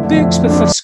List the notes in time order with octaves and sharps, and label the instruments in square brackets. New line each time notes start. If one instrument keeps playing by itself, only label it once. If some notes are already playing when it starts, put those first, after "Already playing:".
Already playing: [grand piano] F2 D3 A3 D4 E4
F2
D3 A3 D4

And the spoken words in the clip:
books with a,